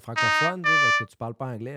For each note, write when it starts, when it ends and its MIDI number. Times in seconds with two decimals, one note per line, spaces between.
0.16 0.48 63
0.65 1.00 74